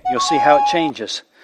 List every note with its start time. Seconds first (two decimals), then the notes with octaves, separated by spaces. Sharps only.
0.05 F#5
0.17 C#6
0.28 G#5